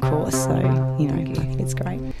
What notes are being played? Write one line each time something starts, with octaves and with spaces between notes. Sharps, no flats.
C3
C3
C3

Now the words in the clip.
course. So, you know, you. I think it's great.